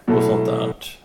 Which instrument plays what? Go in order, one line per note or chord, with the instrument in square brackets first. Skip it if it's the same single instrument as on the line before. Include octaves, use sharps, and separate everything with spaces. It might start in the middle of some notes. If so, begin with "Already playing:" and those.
[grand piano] B2 F#3 A3 E4 A4